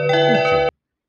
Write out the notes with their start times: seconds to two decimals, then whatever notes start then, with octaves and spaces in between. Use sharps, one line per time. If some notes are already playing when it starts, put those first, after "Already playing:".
Already playing: D3 B4 D5
0.09 G5
0.13 E4 E5
0.35 D5
0.45 B4